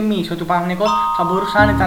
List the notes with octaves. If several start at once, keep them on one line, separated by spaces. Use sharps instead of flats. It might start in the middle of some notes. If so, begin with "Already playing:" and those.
A#5 C6 D#6
C#2 A2 C#4